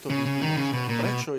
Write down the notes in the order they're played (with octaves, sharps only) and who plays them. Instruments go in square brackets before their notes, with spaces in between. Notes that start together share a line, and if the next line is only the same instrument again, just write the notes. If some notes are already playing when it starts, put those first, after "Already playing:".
[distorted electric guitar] C#3
C#3
D#3
C#3
B2
A#2
B2